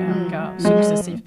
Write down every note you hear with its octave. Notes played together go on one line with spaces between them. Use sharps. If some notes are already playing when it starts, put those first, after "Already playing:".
Already playing: F#3
G#3